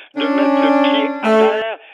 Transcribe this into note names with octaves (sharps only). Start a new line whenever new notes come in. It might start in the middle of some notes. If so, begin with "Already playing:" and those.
C#4 D4
A3